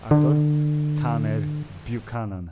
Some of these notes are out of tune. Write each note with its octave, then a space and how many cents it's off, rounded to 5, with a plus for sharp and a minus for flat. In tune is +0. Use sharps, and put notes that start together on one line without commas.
D3 +30